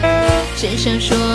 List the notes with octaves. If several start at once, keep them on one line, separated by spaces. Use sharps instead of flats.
E3 E4
A#3 C#4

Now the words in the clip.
真想说